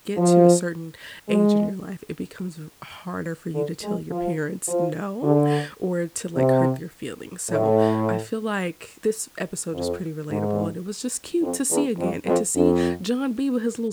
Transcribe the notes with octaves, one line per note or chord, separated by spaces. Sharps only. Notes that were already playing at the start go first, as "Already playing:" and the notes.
F3
G#3
D3
G#3
F3
F3
D3
C3
A2
F2
G#2
F2
E2
F2
F2
F2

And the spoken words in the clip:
get to a certain age in your life, it becomes harder for you to tell your parents no or to like hurt their feelings. So I feel like this episode is pretty relatable and it was just cute to see again and to see Jon B with his little